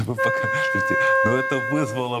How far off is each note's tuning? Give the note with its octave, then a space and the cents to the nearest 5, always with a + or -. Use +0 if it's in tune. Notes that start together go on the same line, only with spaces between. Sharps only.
C5 +30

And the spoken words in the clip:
вы покажете. Но это вызвало...